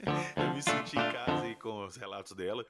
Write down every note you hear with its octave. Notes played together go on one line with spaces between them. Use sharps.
D2 D3 F3
D2 D3 F3
A#2 A3 D4 F4
A#2 A3 D4 F4
F2 D3 F3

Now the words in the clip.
eu me senti em casa aí com os relatos dela.